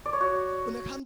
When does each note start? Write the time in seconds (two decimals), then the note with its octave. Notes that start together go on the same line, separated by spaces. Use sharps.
0.06 D5
0.13 C#5
0.21 F#4